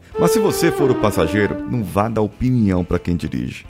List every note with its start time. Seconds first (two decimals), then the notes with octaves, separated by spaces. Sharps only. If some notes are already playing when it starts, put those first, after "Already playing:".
0.16 A4
0.50 G4
0.83 D#4
1.16 D4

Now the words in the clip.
Mas se você for o passageiro, não vá dar opinião para quem dirige.